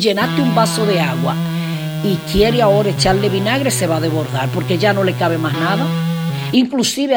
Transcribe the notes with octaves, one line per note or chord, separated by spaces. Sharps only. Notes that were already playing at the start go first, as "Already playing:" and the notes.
E3
D#3
D3
C#3
C#3
C3
B2
E3
C#3